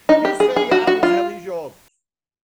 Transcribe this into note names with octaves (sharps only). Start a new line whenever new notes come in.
D#4
G4
G#4
G#4
F#4
F#4
F4